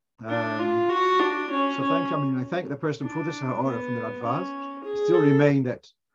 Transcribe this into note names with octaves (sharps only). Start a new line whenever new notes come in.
D4
F4
F#4
D4
C#4
C#4
D4
B3
C#4
G#4
A4